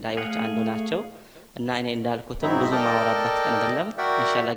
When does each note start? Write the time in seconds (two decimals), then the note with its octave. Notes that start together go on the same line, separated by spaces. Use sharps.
0.17 A3 G#4 F5 F#5
2.42 G#2 F#3 C4 D#4 E4 E5
2.71 A4 A#4 D5 D#5 G5 A5
3.98 F#4 A#4 D5 E5 F#5 G5